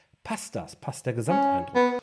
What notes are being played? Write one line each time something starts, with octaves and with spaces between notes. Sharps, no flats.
C#4
B3